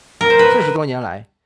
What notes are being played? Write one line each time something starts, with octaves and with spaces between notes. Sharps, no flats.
A#4
C5
B4